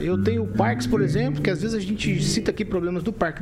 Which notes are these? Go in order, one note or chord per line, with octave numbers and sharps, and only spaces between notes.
G2
A2
B2
D3
D3
G3
E3